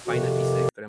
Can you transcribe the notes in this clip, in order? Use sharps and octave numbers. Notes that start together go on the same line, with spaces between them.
F2 C3 D#3 F#4